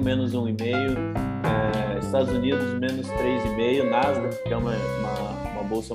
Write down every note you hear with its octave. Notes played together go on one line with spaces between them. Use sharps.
F5
E3
C2
D#2
A3
A4
B4
B3
A4 C#5
C5 C#5
C5
B4 C#5
D4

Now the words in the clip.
menos um e meio, é, Estados Unidos, menos 3,5%. Nasdaq, que é uma, uma, uma, bolsa